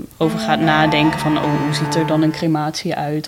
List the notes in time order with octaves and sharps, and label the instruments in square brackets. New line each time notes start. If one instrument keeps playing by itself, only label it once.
[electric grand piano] A3 [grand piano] G5
[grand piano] E5
[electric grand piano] D2 [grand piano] F5
[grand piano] A5
[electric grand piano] D2 [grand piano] A#5
[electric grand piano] D3 [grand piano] A5
[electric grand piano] D3 [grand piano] A5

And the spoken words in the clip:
over gaat nadenken van oh, hoe ziet er dan een crematie uit?